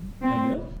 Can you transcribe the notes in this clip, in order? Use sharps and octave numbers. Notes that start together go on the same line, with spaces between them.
C4